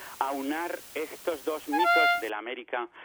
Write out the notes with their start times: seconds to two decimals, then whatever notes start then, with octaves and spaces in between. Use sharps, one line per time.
1.73 G#5
1.79 A5
1.85 F5